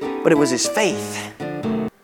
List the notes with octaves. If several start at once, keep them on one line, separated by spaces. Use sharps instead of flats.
B3 C#4 D#4 G4 A4 A#4
E4
D5
G#2 G#3
D3 F3 D4
F#2 C3 D#3 A3 F#4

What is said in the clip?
but it was his faith.